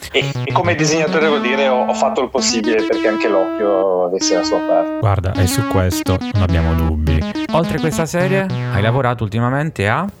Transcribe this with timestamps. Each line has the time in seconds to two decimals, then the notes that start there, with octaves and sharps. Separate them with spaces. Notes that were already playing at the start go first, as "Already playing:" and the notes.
0.21 C#3
0.35 B2
0.50 B2
0.64 G#2
0.79 D#3
0.93 E3
1.07 F#3
1.21 G#3
1.32 B3
1.35 A3
2.38 A3
2.50 B3
2.64 D#4
2.78 E4
2.92 E4
4.21 D#4
5.35 C#4
5.43 B3
5.51 C#4
5.92 D#4
6.06 C#4
6.21 B3
6.35 G#3
6.49 E3
7.07 C#3
7.21 G#3
7.35 D#4
7.49 A3
7.64 G#3
7.78 B3
7.92 A3
8.20 C#3
8.50 B2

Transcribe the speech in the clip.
E, e, come disegnatore devo dire ho, ho, fatto il possibile perché anche l'occhio avesse la sua parte. Guarda, e su questo non abbiamo dubbi. Oltre questa serie, hai lavorato ultimamente a...